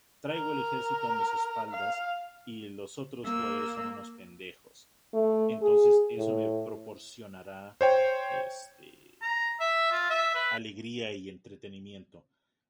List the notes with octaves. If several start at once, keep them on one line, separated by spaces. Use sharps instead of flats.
A#4
F5
A#3 E6
A3
G#4
A2
C5 C#5 G5
A#5
E5
F4
E5
B4